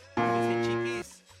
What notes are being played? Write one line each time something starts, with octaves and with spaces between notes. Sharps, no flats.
A#2